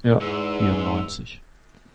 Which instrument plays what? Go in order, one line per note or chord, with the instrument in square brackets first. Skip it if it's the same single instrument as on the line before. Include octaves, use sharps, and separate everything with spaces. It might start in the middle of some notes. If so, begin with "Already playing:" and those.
[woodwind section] E2 E6 [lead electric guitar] G#2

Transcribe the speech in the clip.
Ja. 94